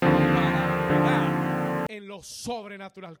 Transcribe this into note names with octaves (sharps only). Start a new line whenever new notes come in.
D#2 D3 F3 C4
D3 F3